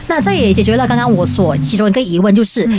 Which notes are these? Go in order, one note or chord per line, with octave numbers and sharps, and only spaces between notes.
B2 G3
E2
B2 F#3
B2
D3 A3
B3
D3
B3
G2 B3
D3
B3
D3 C4